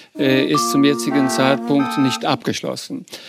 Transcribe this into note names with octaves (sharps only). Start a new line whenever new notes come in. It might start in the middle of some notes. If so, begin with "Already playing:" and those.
D4 D#4
A#3 F4 D6
A3 G4
A4 G5 D#6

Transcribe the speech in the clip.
äh, ist zum jetzigen Zeitpunkt nicht abgeschlossen.